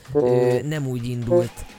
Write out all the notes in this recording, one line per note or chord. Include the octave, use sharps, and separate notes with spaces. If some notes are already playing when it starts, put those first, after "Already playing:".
D3
B2
F3